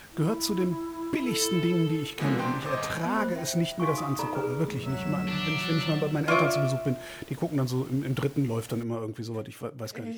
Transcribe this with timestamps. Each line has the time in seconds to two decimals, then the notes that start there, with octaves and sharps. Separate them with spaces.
0.12 E4
1.26 A4
2.18 D3 E3 F3 G#3 A#3 B3
2.38 C3 D4 G5 C6
2.62 A1 C5 D6
2.74 G1 D#5
3.13 F4 C5
3.36 E5 G5
3.80 D#4 F#4 F5 G#5 C#6
3.98 D#6
4.19 D#4 F4 A4 D5 A#5
4.35 G#4 B4
4.68 C3 F3 A3
4.85 C#2 F#2 F#3 G3 E5 E7
5.28 D#2 A#2 F3 D4
6.28 F4 C#5 D5 E5